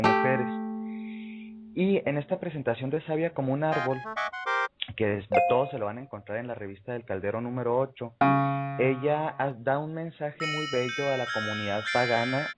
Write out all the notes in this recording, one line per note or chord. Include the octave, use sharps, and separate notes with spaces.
A3 G4
F4 D#5 F5 G5 G#5
G#5
A3
D#5 E5 F#5 G#5 C#6 D6
F#5 C6
G4 A#4 C5 C6 D6
C5 F5 D#7
C#3
E6 A#6 C#7 D#7 F#7
G6
E6 F6 G#6
F6 G6 A6 C7 D7